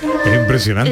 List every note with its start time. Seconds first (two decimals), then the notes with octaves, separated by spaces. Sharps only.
0.02 D#4
0.07 C5
0.12 D#4
0.17 D5